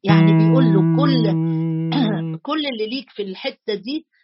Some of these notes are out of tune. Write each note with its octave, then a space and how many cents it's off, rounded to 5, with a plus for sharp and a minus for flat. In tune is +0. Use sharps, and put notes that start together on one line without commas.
E3 -30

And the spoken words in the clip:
يعني بيقول له كل كل اللي ليك في الحتة دي